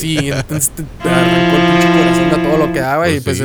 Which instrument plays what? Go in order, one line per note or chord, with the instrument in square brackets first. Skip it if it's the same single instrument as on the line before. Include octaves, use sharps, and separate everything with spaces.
[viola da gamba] F3 E4